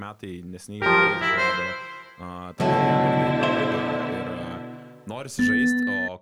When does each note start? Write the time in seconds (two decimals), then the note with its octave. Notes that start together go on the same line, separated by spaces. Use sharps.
0.82 F3 G4 A#4
1.21 E4 E5
1.37 C5
2.60 C#2 B2 D3 F#3 A3 E4
3.43 C5 E5
5.39 B3 A6